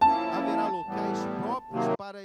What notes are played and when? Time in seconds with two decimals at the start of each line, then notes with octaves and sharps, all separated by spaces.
0.01 F3 A#3 C#4 E4 A5
0.85 A2 E3 G3 B3
1.70 C3 D#3 F#3 A#3